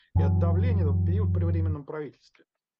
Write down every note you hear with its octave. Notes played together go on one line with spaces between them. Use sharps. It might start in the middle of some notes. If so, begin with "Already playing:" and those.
F#2 E3 F#3